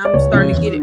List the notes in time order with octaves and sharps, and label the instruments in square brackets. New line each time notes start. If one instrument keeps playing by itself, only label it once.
[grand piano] D5
C#2 C#5
C#3 F3 G#3
E2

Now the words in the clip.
I'm starting to get it.